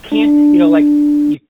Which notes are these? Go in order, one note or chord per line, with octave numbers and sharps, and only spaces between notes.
D4